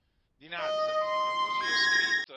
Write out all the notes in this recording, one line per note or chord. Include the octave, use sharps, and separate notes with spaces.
D#5
C6
G#6 A#6